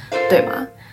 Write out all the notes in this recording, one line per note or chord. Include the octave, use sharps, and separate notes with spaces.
F4 A4 A#4 C5 F5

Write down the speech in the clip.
对吗？